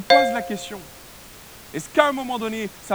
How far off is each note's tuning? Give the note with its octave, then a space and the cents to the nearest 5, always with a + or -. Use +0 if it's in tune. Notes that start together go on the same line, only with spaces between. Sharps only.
C5 +30 F5 +10